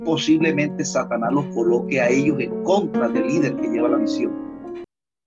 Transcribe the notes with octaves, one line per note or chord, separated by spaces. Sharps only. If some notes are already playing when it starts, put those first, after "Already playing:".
Already playing: A#3
F#3
F#3
A3
F#3
F#3
A3
A3
A#3
C4
C#4
D#4
D#4
C#4
D#4
F4